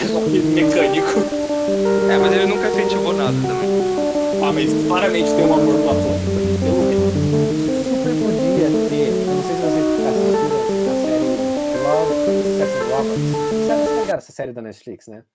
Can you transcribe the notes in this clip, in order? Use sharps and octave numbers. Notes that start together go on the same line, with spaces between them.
A3
D#3
D#3
D4
G4
G4
D4
D4
D4
G3
A#4
G3
F#4
F#4
A#4
G3
G3
G3
C3
F#4
G3
F#4
D4
D4
G3
D#3
A3
A3
A3
D4
D#3
A3
D4
F#2
F#2
G3
F#2
C4
G3
F#2
D3
A3
D#3
C4
C4
D#3
A3
C4
D#3
A3
A3
F#3
F#4
F#4
D#4
F#4
A3
G3
A4
A4
G3
C4
D#4
C4
C4
D4
C5
A4
D4
G3
G3
C5
A4
A3
D3
A4
A3
D4
A4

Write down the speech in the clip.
Só que mecânico. É, mas ele nunca efetivou nada também. Tá, mas claramente tem um amor platônico ali, pelo menos. super podia ter. Eu não sei se vocês assistiram a série Love, Sex and Robots. Você tá ligado essa série da Netflix, né?